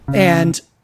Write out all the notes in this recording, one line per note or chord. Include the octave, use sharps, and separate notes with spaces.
C#3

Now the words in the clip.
and